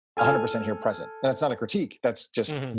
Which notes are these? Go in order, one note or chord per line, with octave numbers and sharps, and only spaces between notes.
A4 G#5 F6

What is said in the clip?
100% here present. And that's not a critique. That's just mm-hmm.